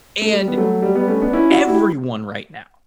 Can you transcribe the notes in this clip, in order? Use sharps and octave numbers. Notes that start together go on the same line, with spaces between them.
A3
G3
B3
F#3 A3
G3
G3 B3
A3 C#4
B3 D4
C#4 E4
D4 F#4
E4 G4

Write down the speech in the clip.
And everyone right now,